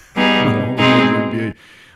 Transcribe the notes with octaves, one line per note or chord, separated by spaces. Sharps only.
G3 B3 D#4 G#4
B2 G#3 C4 D#4 G#4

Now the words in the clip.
da. mogu da prođu u NBA.